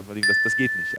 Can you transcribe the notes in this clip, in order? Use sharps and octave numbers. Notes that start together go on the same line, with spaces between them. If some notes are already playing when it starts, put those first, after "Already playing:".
A6